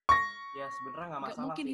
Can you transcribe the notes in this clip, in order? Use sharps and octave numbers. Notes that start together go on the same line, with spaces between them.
C#6 A#6